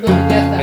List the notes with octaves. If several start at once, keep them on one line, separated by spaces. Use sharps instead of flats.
F2 C#3 F3 F#3
C#4 F4